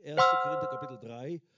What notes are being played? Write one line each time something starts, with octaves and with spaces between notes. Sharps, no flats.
C5 F#5 C6 E6 F6